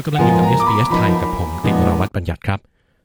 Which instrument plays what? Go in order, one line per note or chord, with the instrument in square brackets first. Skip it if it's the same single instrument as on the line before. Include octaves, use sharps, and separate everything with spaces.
[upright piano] F#5
[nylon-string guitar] G#2 F3 B3 F4 A#4 [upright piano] G#5
[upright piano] A#5
D6
B5
[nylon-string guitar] F3 B3 D#4 A#4 [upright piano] B5
[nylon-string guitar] A#2 F3 G#3 B3 D#4